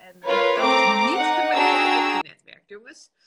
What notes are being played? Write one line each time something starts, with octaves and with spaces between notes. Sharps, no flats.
F4 A#4 B4 C#5
A3 C4 A#5 D6 D7
D#4 F#5
D4 F#4 G#4 G5 A#5 E6